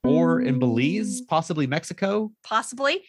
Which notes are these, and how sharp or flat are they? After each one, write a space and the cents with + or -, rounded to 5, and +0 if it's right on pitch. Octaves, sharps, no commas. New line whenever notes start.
B3 +25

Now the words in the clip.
or in Belize, possibly Mexico, Possibly.